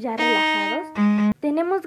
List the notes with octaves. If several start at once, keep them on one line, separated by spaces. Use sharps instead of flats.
D#4
G#3